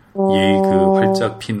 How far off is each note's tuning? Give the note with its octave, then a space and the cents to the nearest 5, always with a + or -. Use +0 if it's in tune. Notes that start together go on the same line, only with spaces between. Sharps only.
G3 -30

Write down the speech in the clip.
예의 그 활짝 핀